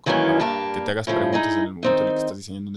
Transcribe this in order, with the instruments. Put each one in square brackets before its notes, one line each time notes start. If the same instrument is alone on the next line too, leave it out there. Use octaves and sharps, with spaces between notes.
[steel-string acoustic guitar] D#3 E3 F#3 G#3 A#3 C#4
G2 A#3 G4 A5
A2 C#3 F3 G3
D#4 E4 G#4 D#5
D#3 C4 D#4